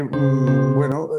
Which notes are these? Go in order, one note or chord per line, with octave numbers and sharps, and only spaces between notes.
C#3 C5
C#3 C5